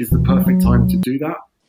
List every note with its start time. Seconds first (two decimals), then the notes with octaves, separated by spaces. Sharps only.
0.11 C#2 B2 E3
0.29 F#3
0.46 F#3
0.64 C#2 B2